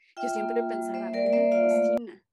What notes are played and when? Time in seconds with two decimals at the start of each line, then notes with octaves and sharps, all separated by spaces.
0.17 F4 E5 G5
0.36 A#3
0.56 F4
0.75 G3
0.94 A#3 C5 E5
1.13 G3 A#4 D5
1.26 D5
1.33 A#3 C5 E5
1.52 F4 D5 F5
1.71 A3